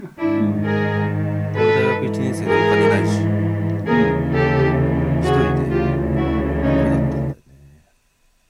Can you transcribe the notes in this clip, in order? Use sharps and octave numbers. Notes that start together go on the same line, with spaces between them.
G#2 D#3 D4 E4
G#4 A#4
A4 B4
G#2 E3
G#4 A#4
D#2 C#3 E3 G#4 A#4
G4 A4
F#4 G#4
D2 C#3 E3 F4 G4
E4 F#4
C#4 D#4